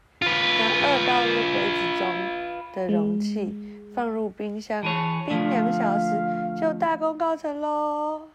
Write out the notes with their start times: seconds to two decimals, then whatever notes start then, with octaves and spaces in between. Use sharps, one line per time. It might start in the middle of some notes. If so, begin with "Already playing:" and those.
0.22 F4 B4
2.89 G#3
4.83 E3 G#4 C#5 A5
5.31 D3 F3 A3 F5